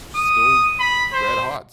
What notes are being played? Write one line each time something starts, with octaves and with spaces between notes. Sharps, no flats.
D#6
B5
C5